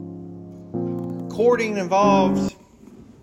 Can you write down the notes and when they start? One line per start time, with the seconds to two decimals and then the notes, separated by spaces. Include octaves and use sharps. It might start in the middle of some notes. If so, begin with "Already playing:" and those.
Already playing: G#2 F3 G#3 C#4
0.74 A#2 F3 C4
2.02 G1 G2 G3 C#4